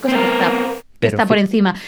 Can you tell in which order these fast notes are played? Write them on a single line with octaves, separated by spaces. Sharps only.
C4 B3 A#4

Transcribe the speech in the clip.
cosa que está, Pero está por encima.